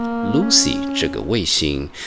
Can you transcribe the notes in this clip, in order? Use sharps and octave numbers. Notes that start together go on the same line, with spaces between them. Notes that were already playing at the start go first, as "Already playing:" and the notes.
Already playing: A#3
C#4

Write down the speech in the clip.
Lucy 这个卫星，